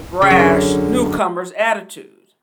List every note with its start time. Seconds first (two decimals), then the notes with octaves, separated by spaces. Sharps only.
0.22 C#3
0.30 F#2
0.39 D3